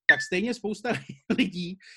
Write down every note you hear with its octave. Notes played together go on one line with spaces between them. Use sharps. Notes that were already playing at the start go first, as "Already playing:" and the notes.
A6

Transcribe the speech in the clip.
tak stejně spousta lidí,